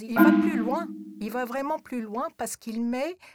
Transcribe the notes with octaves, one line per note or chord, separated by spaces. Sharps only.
G3 G#3 B3 D#4 E4